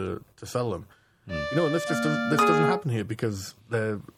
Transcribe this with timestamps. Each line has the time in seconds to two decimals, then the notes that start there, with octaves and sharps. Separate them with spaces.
1.31 D5
1.89 A#3 F6
2.39 G#4 D#6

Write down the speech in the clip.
to, to sell them. You know, and this just this doesn't happen here because their